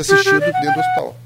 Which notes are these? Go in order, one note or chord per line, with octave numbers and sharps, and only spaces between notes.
G4
G4
D5
F#5
G5
F#5